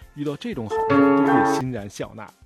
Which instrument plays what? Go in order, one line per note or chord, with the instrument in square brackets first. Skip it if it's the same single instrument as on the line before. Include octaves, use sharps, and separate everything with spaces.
[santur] A4
[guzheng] C#3 [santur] C#5
[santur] E4 A4 G5